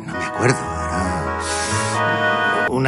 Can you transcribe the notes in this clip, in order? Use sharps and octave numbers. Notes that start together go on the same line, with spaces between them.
B3 D#4 F#4 B4 D#5
G#4
G#4
F#4
F#4
G#3 C#4 E4 G#4
F#4 A#4
G#4 B4
A#4 C#5
A#3 D#4 F#4 B4 D#5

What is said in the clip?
No me acuerdo. Hará un